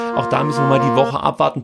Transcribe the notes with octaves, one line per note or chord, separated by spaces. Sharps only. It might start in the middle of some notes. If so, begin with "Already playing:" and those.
Already playing: A#3
F4
A#3
F4
A#3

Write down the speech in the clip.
Auch da müssen wir mal die Woche abwarten.